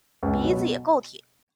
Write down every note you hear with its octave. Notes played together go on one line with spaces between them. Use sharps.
C#2
B2 F#3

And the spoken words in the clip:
鼻子也够挺。